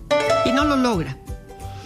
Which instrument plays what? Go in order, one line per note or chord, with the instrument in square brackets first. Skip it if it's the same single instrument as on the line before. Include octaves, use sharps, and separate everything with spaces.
[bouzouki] D4
A4
E5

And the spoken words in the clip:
y no lo logra.